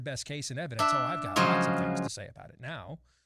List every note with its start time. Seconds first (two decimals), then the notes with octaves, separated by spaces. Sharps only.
0.79 D4 E5
1.36 C#3 F3 F#3 G#3 F4